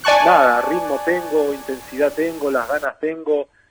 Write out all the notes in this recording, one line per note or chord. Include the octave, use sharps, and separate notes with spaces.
D5 G#5 A5 C#6 F#6